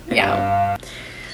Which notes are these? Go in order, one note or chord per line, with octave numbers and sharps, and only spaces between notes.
G2 F5